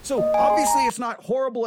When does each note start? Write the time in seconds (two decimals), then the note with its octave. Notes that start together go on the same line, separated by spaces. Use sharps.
0.18 A#3 D#5
0.34 G#5
0.50 G#4 C6
0.67 A#5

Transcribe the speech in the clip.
So obviously it's not horrible.